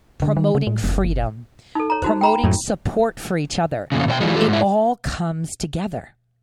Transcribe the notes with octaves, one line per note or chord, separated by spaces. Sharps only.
D3
D#3
C#3
A2
F#1
F#1
D#4 A4
C#5 A#5
D#4 F#4 C5
G5 A#5 B5
F#2 A2
F2 A#2 C#3
B2 C#5 G5
E3 F3 G3 G#3
E3 F4 G4 A4
G#2 E4